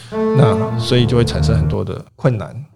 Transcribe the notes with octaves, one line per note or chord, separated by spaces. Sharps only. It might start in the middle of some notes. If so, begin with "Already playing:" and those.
A3
A#2
D2
D#2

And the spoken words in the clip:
那所以就会产生很多的困难。